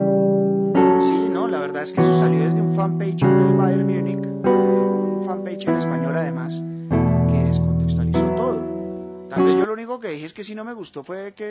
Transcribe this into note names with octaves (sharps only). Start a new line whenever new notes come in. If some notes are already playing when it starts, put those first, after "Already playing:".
Already playing: C#3 E3 G3
F#3 C#4 F#4 A4
E3 B3 F#4 C#5
C#3 G3 C#4 F#4
G3 B3 F#4 B4
E3 B3 E4
E2 B2 A3 E4
F#3 B3 E4
F#3 C#4 F#4